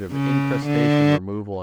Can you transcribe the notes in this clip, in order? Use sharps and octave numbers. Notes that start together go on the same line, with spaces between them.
C#3
D3